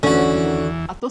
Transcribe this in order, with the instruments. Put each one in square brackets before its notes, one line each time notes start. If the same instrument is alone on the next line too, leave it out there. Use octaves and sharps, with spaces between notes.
[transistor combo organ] E2 E3 [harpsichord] D3 F#4 [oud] C#4